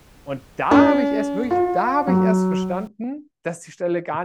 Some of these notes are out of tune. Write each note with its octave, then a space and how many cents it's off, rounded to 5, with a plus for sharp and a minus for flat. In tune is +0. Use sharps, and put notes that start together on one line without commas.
C#4 +40
F4 +40
F#3 +10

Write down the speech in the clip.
Und da habe ich erst wirklich, da habe ich erst verstanden, dass die Stelle gar